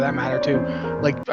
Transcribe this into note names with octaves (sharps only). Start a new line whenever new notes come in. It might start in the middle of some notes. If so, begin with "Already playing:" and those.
Already playing: F2 B3 C4 B4 C5
D3 F3
C#5
D5
C#4 C#5
E2 C4 C5
A#4
B2